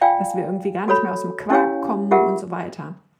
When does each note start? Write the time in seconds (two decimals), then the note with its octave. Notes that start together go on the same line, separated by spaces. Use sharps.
0.01 F4 D5 F5 G5 G#5
0.88 F#4 A4 C#5 B5
1.50 C#4 E4 G4 C#5 F5 G#5
2.11 F4 G4 G#4 A#4 E5 F#5